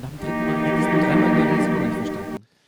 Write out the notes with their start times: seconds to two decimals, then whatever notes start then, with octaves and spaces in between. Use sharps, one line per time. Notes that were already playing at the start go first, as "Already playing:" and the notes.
0.21 E3 F#3 A#3 D#4 G4